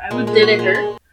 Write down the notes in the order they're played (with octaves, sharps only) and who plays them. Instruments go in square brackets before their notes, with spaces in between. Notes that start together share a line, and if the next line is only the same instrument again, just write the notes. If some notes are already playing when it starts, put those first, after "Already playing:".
[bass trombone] A#2 [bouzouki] G#3
[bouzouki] G#3
F#4
G#3
G#3